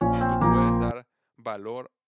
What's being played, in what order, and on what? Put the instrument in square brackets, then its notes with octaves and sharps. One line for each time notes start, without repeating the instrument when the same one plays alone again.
[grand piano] A#1 A#2 F3 [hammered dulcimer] C#4
[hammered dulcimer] C4
[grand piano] A#1 A#2 F3 [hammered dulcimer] A#3